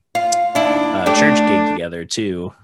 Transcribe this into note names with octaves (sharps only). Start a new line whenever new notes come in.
F4
D#2 D4 E4
A3 D4 G4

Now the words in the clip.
uh church gig together too.